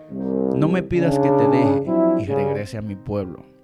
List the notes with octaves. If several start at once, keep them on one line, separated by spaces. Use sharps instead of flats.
C2
C#3 D4
F3 F#3 C4 D4 E4
C#3 G3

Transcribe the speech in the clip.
no me pidas que te deje y regrese a mi pueblo.